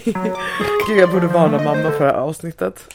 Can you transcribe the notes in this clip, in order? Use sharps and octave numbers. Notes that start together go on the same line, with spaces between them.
F#3
D6
C#6
G#4
C6
D5
F3
F3
A3
D#5
C5
D3